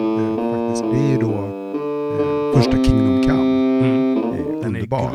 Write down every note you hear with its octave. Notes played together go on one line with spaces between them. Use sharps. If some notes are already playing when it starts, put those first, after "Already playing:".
Already playing: A2
A#2
A2
G2
D3
D3
A#2
C3
A2
A#2
C3
D3
D#3